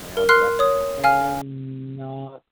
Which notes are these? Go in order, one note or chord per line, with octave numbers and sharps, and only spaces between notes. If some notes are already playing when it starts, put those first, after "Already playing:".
A#4
A#4 C6 F6 F#6 C7
C#5 D#6
F5 G#5 F6